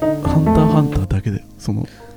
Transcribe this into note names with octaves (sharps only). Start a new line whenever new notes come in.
D3 D#4
F2 D4
F2 A3
D3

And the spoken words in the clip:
うハンターハンターだけだよそのうん